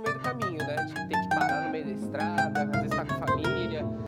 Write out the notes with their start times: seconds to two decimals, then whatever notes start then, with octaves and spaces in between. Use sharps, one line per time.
0.06 C3 D5
0.24 C3 D#5
0.42 C3 D#5
0.60 C3 G#5
0.77 D#3 G5
0.96 F#2 G#5
1.13 F#2 A5
1.31 D#3 G5
1.41 F#5
1.49 C4 G5
1.67 C4
1.85 G#3
2.02 G#2
2.20 G#3 G#5
2.38 C3 G5
2.55 G#3 F#5
2.73 C2 F5
2.91 D2 D#5
3.09 C3 C#5
3.27 E1 C5
3.44 E1 A#4
3.62 A3
3.80 A2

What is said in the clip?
meio do caminho, né? De ter que parar no meio da estrada, às vezes está com família